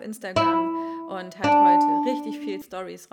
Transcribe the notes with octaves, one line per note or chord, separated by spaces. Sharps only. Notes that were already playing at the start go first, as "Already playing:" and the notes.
E4
D4